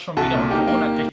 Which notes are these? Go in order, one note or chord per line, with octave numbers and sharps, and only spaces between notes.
C2 F#4 A4
A#2
A#3 D#4 G4
A#3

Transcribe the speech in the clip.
schon wieder und Corona kriegt